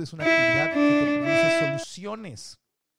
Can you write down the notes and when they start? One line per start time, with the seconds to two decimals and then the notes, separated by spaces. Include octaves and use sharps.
0.22 E4
0.73 D4
1.25 E4